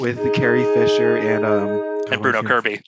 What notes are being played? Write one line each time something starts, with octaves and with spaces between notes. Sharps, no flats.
D#4 G#4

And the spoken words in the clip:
with Carrie Fisher and um and Bruno Kirby.